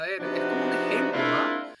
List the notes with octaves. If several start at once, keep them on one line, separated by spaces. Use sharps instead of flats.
C3 F3 B3 D4 D#4 F#4
G#3 A#3 C4 D4 E4 F4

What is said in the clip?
ver, es como un ejemplo, ¿ah?